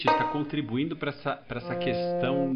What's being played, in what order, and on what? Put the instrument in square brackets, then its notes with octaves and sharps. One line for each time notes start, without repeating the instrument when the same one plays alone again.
[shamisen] D#4
[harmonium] F3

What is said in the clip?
isso. Está contribuindo para essa, essa questão